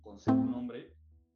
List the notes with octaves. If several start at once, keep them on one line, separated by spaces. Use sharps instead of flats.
A2 A3 C4